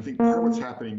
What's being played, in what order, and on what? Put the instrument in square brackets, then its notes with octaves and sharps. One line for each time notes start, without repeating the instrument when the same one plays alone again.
[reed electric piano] A#3